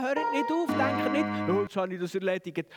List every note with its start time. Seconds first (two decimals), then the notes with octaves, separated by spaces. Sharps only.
0.16 A#4
0.69 G#2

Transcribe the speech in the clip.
Hört nicht auf. Denkt nicht, oh, jetzt habe ich das erledigt.